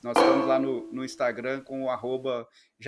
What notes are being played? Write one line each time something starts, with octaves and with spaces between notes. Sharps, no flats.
E4 C5 C#5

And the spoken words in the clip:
Nós estamos lá no, no Instagram com o arroba